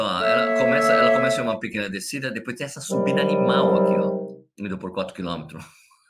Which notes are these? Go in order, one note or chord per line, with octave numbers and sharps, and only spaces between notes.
A3 A#3 C#5 E5
C3 D#3 F#3 G3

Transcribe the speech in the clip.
Ó, ela começa, ela começa uma pequena descida, depois tem essa subida animal aqui, ó, indo por 4 quilômetros.